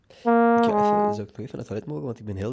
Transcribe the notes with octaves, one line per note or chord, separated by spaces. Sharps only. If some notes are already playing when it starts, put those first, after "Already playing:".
A#3
G#3